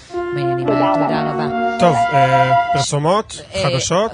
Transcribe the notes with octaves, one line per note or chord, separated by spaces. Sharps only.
F4
D4 E5
A#3 F#4
A#3 F5
F5 B5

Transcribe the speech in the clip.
בעניינים האלה. תודה רבה. טוב, פרסומות, חדשות?